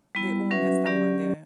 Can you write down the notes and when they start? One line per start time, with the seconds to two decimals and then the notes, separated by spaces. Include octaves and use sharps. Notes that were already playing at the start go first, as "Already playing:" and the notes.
0.15 G3 B3 E4
0.51 F#3 C#4 F#4 B4 E5
0.86 F#3 C#4 G4 D5